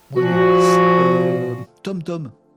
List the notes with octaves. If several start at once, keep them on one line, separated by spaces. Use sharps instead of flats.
A#2 F3 F#4